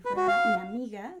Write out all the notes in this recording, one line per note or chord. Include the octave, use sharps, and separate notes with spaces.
B4
F#4
F5